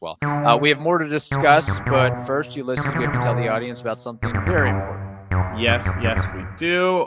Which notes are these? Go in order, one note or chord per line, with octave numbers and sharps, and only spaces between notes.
D3
C#3
G2
B2
D3
C#3
E3
D3
B2
A2
G2
F#2
G2
F#2
G2
F#2
G2
F#2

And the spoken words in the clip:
well. Uh, we have more to discuss, but first, Ulises, we have to tell the audience about something very important. Yes, yes, we do.